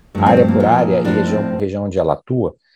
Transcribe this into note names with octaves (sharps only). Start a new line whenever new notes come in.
G2 F3 A3
C4
A3
A#3
A#2 F3
A2 F3 D4
C4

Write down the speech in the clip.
área por área e região por região onde ela atua.